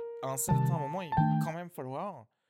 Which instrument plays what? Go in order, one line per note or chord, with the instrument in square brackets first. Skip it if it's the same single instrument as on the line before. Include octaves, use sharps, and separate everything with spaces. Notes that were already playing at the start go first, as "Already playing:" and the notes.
Already playing: [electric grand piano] A#4
[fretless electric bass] C3 D#3 G3 [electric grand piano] A5
[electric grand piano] A5
[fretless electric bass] D#3 A3 D4 [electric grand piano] G5